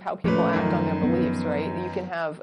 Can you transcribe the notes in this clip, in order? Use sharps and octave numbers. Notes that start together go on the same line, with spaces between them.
A#2 F3 A3 C#4 B4
F#2 D#3
B3